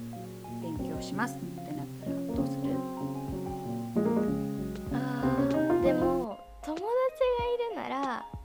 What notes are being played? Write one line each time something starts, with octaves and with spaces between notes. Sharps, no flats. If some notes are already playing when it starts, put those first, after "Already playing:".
Already playing: A#2
F#3
A#2
F#3 C4
C#3
F3
C3
F3 C#4
A#3
C#3 C4
C#4
F#3 C4
C#3
F#3
A#2
F3 G#3
A#3
G#3
C#3
F#3
C#3
C3 C4
C#4
C3 D#4
F4
F3 D#4
F4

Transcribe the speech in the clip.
勉強しますってなったらどうする？あーでも友達がいるなら